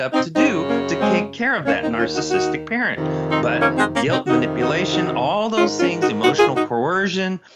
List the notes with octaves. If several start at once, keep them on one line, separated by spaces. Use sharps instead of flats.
C4 D#4
F#2 C#3 C4 D#4
A#3 C#4
G#3 C4
D#2 D#3 A#3 C#4
C4 D#4
C#4 F4
D#4 F#4
D#4 F#4
F2 C3 D#3
C4 D#4
A#3 C#4
G#3 C4
A#3 C#4
C4 D#4
F2 C3 D#3 D#4 F#4
D#4 F#4
D#4 F#4
G#2 D#3 C#4 F4
C#4 F4
D#4 F#4
D#4 F#4
F4 G#4
D#4 F#4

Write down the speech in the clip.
up to do to take care of that narcissistic parent. But guilt, manipulation, all those things, emotional coercion,